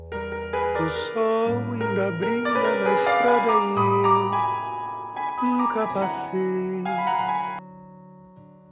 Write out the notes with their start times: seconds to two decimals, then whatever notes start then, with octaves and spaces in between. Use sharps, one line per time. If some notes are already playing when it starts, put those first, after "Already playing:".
0.12 A#4
0.32 A#4
0.53 G#4 B4
0.75 A#4 D5
0.96 A#4
1.81 A#4
2.22 A#4
2.45 D5
2.55 B4
2.64 A#4
2.85 G#4 B4
3.06 D5 F5
3.28 G#5 B5
3.49 A#5 D6
3.77 B5 D#6
4.04 A#5 D6
4.32 G#5 B5
5.16 G#5 B5
5.38 B5 D#6
5.59 A#5 D6
5.80 G#5 B5
6.01 F#5 A#5
6.85 F5 G#5
6.98 B5
7.07 F#5 A#5
7.27 G#5 B5